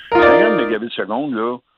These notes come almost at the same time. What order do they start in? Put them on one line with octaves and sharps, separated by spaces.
A#4 F4 D#4 D5